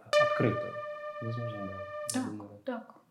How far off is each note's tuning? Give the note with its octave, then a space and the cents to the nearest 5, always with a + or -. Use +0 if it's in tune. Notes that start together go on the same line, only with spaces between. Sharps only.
D5 +30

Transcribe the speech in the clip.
открытую? Возможно, да. Так, думаю, так,